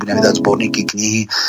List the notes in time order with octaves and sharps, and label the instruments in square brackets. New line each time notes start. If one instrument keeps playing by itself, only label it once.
[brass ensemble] A2 A3 [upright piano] C#3 G#3 B3 E4